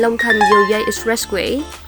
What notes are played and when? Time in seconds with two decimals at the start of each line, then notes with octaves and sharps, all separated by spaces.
0.19 A#6
0.30 A6
0.41 G#5
0.52 C6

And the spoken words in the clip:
Long Thanh Giay Expressway,